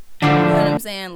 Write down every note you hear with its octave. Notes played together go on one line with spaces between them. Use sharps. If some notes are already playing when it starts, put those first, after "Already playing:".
A2 D3 F3 D4